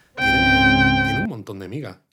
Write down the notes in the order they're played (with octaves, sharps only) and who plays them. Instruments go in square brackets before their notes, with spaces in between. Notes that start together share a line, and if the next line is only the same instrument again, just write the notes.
[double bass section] C#2 G#2 C4 [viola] G5